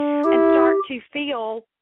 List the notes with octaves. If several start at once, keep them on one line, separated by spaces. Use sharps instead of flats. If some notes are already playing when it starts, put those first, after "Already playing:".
Already playing: D4
E4 G4